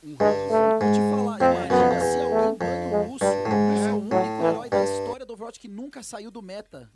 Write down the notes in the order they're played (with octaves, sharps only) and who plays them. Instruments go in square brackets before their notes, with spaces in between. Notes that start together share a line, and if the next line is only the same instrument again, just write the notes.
[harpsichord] G2 [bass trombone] G#3
[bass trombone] A3
[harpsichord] G#2
[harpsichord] F2 [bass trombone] C4
[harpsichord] F#2 [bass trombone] B3
[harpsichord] F2
F2
E2
[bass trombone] A3
[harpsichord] F2
[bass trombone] G#3
[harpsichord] G2 [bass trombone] G3
[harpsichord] A2
G#2
[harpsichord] A2 [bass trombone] F#3
[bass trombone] E3
[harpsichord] G2 [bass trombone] G3